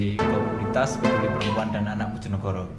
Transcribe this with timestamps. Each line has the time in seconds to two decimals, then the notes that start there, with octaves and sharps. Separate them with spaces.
0.19 E2 B2 A3 A4
1.03 B2 A3 C5